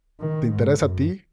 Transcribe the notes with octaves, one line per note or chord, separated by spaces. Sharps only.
D#3
G#2
F#2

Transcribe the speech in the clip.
¿te interesa a ti?